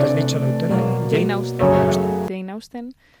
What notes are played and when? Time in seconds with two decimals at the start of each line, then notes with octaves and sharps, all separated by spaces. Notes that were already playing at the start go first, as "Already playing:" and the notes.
Already playing: C3 E3 A3 D4 D5
0.70 B2 F#3 A#3
1.60 F#2 C#3 F#3 A3 C#5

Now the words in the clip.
¿Has dicho la autora? Jane, Austen, perdón. Jane Austen,